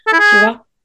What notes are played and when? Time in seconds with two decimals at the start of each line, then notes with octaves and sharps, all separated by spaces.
0.07 A4
0.13 E4
0.20 G#4